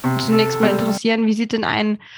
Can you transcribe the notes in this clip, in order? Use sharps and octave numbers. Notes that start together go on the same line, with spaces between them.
C3
A4
G3